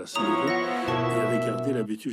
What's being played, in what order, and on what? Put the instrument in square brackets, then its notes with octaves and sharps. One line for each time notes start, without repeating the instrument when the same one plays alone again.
[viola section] F3 B3 E4 [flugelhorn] C#5 [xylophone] A#5 D#6 F7
[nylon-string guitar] E5 [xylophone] F#5 A#6
[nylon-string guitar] B2 F#4 A#4 [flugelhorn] E5 [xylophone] A5 C#6